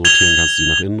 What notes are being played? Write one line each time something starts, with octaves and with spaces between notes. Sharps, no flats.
G#6 F7 G7